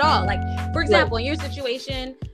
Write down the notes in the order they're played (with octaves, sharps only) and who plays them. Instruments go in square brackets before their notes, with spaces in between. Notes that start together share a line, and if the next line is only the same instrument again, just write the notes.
[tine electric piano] F2 A3 F#5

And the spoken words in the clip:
all. Like for example right. in your situation